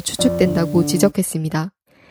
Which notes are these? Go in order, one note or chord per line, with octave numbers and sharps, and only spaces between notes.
F2 D5
D3
D3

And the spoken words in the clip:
추측된다고 지적했습니다.